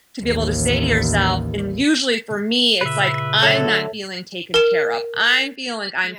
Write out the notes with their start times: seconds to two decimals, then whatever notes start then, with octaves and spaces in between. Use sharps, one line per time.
0.24 A1 D#2
2.81 A#2 C#3 B4 E5
3.43 D3 F#3 A3 A4 C#5 E5
4.54 A#4 E7